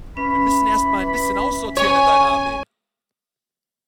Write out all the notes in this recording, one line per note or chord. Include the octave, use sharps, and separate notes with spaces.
E3 C#4 B5
C#5 G#5